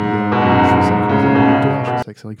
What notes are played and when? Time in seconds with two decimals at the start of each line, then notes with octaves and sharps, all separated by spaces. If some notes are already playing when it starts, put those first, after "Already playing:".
Already playing: G#2
0.32 B2
0.42 F#2
0.51 G#2
0.70 G#2
1.09 C#3
1.23 C#3
1.35 B2
1.87 B2